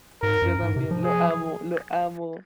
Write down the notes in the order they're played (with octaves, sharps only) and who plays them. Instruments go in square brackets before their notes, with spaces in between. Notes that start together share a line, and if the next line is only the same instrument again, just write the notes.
[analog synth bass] G#2 [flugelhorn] A#4
[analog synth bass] F#2
G#2
C3
F3
[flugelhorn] G#4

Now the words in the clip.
Yo también, lo amo, lo amo.